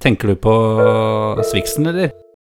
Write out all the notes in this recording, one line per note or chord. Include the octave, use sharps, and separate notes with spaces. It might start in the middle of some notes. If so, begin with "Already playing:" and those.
B4 D5 D#5
F4 A4 A#4 D#5 E5